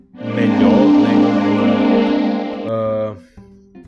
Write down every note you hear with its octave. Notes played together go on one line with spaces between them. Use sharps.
G#3 A#3 C4 D4